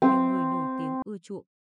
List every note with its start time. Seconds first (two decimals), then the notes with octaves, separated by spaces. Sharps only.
0.02 C4